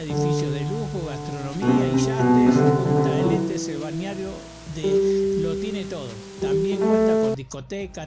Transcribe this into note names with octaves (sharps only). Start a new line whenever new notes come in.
D3
B2
C3
C3
B2
C3
D3
C3
D3
C3
D3
F#3
E3
G3
G3
G3
A3